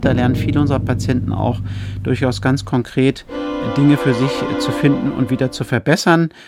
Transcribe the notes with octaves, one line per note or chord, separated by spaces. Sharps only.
G1 F2 A#2 D#3
C4 D4 F4 B4 C5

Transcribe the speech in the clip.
Da lernen viele unserer Patienten auch durchaus ganz konkret Dinge für sich zu finden und wieder zu verbessern